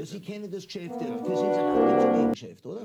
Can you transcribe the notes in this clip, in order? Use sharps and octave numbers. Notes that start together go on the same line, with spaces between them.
A#3 B3
D4 F#4 B4
C2 A#3